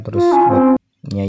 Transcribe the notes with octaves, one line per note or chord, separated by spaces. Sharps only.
F4
C#4
C4